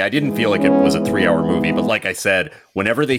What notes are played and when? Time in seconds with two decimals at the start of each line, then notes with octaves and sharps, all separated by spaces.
0.17 G#2 E3 G#3
0.59 B3 C#4
1.02 B3